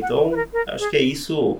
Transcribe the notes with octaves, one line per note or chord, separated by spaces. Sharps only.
F#5
B4
A#4
A#4
G#4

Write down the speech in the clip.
Então, acho que é isso.